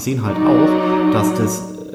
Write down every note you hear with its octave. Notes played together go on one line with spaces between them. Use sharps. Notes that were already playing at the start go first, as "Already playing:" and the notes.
F#3 D#4 D5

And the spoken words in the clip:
sehen halt auch, dass, das,